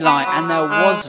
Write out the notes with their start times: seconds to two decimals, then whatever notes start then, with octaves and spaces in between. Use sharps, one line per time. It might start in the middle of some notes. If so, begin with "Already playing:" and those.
0.04 B3
0.26 F#3
0.48 F#3
0.70 G#3